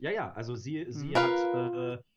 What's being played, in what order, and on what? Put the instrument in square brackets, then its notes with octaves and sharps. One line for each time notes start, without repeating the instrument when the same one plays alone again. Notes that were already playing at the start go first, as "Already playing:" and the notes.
[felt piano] F4 [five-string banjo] A#4 B4 F5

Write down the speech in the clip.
Ja, ja, also sie, mhm. sie hat äh,